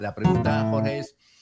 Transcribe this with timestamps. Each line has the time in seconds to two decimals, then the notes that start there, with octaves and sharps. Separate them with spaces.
0.24 F#3
0.35 A#2
0.45 A2